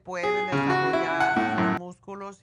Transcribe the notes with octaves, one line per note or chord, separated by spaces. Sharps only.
G#4
C#3
F#4
E4
F#5
A2
F#2